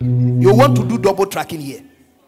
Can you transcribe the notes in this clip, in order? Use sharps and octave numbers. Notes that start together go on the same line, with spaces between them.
B2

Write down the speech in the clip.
You want to do double tracking here.